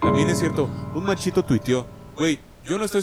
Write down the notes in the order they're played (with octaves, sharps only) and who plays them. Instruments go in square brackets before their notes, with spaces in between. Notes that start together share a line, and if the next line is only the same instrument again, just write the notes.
[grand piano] A#1 G2 C#3 E4 C6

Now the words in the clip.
también es cierto, un machito tuiteó, güey, yo no estoy